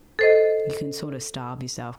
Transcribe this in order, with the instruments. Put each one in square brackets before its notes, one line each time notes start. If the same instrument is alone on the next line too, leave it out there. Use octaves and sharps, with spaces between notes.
[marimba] A4 C5 D#5